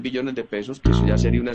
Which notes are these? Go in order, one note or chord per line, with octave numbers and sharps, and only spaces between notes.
A#1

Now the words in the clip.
billones de pesos, que eso ya sería una